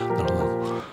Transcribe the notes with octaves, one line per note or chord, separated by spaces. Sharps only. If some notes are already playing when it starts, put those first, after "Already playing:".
Already playing: A#2 G4
F3 A#4
C5
A#2 A#4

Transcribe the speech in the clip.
なるほど